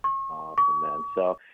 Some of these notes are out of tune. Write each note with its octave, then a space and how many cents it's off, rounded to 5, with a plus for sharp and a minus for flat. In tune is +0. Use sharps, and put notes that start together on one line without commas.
C#6 -35
C#6 +40